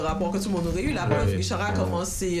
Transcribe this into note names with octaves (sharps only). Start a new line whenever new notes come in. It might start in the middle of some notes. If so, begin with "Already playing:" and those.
G3
D3
C#3
B2
D3
F#2
G2
F#2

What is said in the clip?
rapport que tout le monde aurait eu. La Ouais, preuve. Richard a commencé